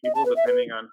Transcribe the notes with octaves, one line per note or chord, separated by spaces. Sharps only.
D#5
A5
B4
E5
B4